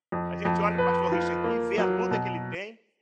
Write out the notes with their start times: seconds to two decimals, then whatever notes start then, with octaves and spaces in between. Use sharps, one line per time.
0.12 F2
0.45 F2
0.78 B4
1.12 F4
1.44 A#3
1.78 F#3
2.11 B2